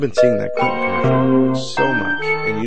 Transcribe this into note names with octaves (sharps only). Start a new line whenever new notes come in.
B4 D#5
A#3 F#4 A#4 C5 G5 B5 C#7
C3 A#4
D#3 D4 F#5 A#5 G6
D#3 A4 C#7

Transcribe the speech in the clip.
been seeing that Clinton commercial so much, and you